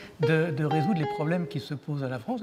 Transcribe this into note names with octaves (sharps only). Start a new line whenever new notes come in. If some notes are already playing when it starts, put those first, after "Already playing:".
A#4
G4
G#4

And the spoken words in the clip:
de, résoudre les problèmes qui se posent à la France.